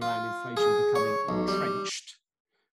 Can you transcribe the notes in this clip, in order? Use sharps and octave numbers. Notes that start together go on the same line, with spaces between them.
F4
G#4
C#5
B1
G3